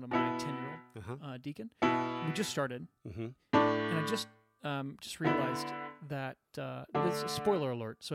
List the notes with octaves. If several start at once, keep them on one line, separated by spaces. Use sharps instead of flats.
B2 B3 E4
B2 B3 E4
A2 A3 D4
D3 B3 E4
D3 A3 D4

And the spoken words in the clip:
to my ten year old Uh-huh. uh, deacon. We just started, Mm-hmm. and I just um, just realized that uh, this spoiler alert. So